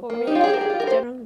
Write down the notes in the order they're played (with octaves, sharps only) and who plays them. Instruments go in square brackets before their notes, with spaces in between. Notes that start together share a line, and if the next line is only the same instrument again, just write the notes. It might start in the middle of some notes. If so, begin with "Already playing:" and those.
[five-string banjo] A#3
[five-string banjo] D#4 [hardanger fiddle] G4
[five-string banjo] F4
G#4
A#4
G#4
F4
A#4
C5